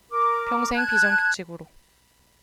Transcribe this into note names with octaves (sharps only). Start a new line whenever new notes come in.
A#4 D6
A5 F#6 G#6